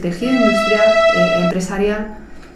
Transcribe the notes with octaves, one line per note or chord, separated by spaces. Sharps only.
E5